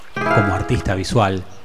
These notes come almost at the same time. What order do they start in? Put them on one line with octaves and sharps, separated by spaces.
G4 G#4 E4 F5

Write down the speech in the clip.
como artista visual,